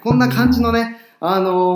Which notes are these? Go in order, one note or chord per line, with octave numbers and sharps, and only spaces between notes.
D3
C3
E2 C4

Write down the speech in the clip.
こんな感じのね、あのー